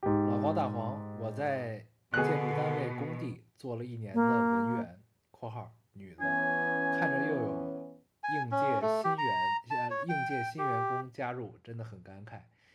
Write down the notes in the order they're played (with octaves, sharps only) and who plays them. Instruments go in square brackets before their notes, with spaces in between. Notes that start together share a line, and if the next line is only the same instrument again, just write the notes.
[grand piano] G#2 G4
[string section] B2 [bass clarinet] D3 [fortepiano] G#4 F#6
[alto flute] A#3
[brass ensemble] E3 B3 C#4 [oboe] G#5
[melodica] G#5
C#4
A3
G4
A#5
A5
C#5
G5
G5
G4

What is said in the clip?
老高大黄，我在建筑单位工地做了一年的文员（括号女的），看着又有应届新员呃应届新员工加入，真的很感慨。